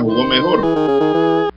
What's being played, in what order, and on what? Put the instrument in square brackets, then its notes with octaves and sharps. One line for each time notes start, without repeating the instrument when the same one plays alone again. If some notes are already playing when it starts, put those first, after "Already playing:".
Already playing: [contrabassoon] D#3
[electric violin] C5
[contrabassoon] E3 [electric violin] G#4
[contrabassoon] D#3
C#3
D#3
E3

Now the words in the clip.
jugó mejor